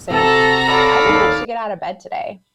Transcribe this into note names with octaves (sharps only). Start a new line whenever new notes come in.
C3 F#4 A4 A#5
A4 C#5 D5 F5 B5
D#2 D#4